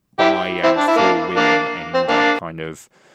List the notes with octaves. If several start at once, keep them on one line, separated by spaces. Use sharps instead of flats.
E4 G4
C4 E4
D4
E4
A#3 D4
A#3 D4
C4
A#3 D4